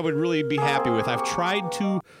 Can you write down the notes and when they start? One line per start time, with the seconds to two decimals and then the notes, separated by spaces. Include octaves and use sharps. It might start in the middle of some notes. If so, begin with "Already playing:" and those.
0.02 A#4
0.58 A#3 G#4
0.76 C4 G#5
1.14 G4 C#6
1.63 B4
1.83 D#5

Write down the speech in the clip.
would really be happy with. I've tried to